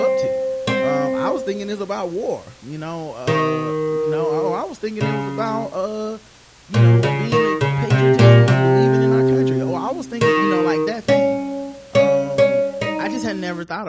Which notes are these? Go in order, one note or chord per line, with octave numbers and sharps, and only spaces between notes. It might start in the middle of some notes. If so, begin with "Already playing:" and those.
Already playing: C4
C4
D#3
C#3
A#2
C#3
D#3
C#3
C3
A#2
C3
D#3
C#4
C#4
C#4
D#4